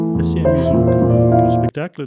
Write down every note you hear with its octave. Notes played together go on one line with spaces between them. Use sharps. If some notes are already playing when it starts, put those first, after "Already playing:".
Already playing: E3 A3
E2
E4 C5
E5
A#2
C5
A#2
D5
E4 F5